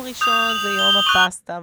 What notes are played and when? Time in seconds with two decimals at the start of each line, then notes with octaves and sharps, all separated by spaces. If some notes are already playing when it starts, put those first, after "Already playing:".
0.21 D#6 G6 F7
0.49 F#7
0.79 G7
1.07 C#6 F#6 F#7